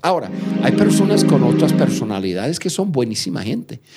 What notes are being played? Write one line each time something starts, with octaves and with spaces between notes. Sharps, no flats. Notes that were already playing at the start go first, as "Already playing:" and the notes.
D#3 F#3 G#3 C4 D#4 G4